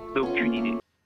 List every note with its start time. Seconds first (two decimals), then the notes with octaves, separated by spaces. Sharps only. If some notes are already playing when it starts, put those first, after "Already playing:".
Already playing: A3 F4
0.22 B3 C#4 F4
0.40 A#3
0.56 A3 A#3